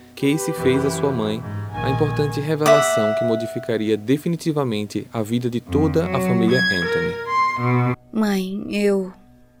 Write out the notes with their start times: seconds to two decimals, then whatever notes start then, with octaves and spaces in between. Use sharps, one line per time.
0.20 G4 B4
0.55 F#2 E3
1.42 G#2
1.72 A#1 D#3 G#5
2.66 E5 F#5 D6
5.68 F2
6.03 F#3
6.50 G#6
6.85 A#4
7.28 C6
7.61 B2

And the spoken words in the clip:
Casey fez à sua mãe a importante revelação que modificaria definitivamente a vida de toda a família Anthony. Mãe, eu.